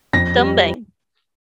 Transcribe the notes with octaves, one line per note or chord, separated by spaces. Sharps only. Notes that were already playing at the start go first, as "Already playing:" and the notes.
F2 A#6
G3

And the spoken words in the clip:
também.